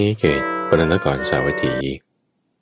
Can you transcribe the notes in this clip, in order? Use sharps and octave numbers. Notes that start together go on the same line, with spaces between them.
G2 D3 F#3 E4
F4
G2 D3 F#3 F#4
G4